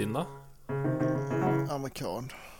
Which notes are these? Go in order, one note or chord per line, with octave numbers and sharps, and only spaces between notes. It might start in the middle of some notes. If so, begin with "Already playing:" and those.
Already playing: C#3
C#3
C3 D#3
C3 D#3
C#3
C#3 E3
F#3
C#3 E3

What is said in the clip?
in då? Amerikan.